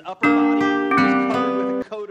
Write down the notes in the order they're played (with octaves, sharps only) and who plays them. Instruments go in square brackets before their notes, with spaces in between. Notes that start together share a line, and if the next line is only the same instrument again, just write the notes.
[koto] A#3 [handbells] D4
[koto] G4
[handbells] C#4
[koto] G3 [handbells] C4
[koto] B3